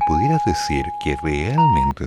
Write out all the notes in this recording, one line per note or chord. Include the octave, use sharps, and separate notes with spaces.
G#5
A#5